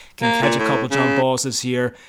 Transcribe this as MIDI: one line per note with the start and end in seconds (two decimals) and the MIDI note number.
0.22 0.40 58
0.43 0.55 46
0.59 0.82 45
0.91 1.19 49